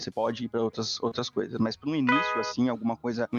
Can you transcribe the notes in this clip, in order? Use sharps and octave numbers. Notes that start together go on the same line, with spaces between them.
G#4 B4 D#5